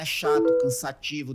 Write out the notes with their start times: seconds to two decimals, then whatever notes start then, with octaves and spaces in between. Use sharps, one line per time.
0.25 A4
0.35 E4
0.45 B4